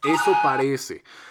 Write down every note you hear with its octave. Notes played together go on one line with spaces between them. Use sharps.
D#6
G#5
A#5
F#6
G#5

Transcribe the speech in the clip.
Eso parece.